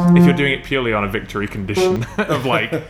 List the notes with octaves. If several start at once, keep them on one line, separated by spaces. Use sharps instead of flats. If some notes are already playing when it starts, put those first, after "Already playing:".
Already playing: F3
F#3